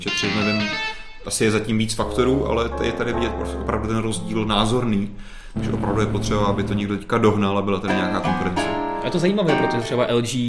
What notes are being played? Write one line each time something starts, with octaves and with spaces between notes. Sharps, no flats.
F4
F2
E5
D#4
A4
C#2 G#2
F2 C#4 C5
C#2 A3 C4 G#4
F3
C#2 A2
B3 D4 E4 C5 D#5
E3 B3 C5 G#5
A#2 G#3 D4 E4 F4 A#5
F#3 A3 C4 D#4 F#4 G4
A3